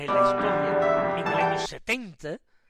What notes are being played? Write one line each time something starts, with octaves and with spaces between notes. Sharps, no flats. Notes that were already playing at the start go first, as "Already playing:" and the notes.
B2 G3 D5
F2 D3 G3
E2 D3 G3
E5
F2 C3 G3
G2 E3 G3 A5
G5